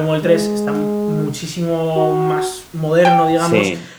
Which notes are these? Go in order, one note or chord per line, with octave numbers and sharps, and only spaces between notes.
G#3
F#4
G5